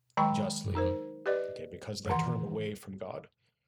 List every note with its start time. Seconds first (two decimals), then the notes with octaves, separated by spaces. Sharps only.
0.17 D#3 F#3 G#3 G5 B5 C#6
0.75 D#4 A#4 C5
1.26 G4 B4 D5 D#5
2.09 D#3 E3 F#5 C6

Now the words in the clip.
justly. Mm-hmm. Okay, because they right. turn away from God.